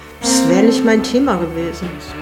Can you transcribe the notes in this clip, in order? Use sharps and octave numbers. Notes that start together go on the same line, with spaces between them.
A#3 C4
A4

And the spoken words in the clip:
Das wäre nicht mein Thema gewesen.